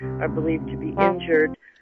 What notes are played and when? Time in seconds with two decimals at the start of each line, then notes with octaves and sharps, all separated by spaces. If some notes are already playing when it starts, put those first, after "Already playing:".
Already playing: C2 C3
0.27 C#2
0.62 C3
0.97 F3 G3
1.33 C4